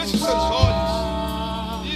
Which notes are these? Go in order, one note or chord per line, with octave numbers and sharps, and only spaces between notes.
D#4 E5